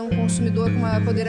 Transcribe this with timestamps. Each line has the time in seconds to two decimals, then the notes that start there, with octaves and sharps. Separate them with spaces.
0.11 G#2 F3
0.39 G#2
0.66 G#2
0.92 G#2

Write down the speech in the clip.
a um consumidor com maior poder